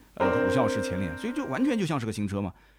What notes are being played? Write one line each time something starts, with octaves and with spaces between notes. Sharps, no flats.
C4 D4 A#4 C5